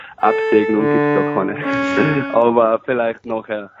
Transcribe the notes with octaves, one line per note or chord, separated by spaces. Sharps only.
A4
D3
C#4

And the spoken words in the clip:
Absegnung gibt's da keine. Aber vielleicht nachher.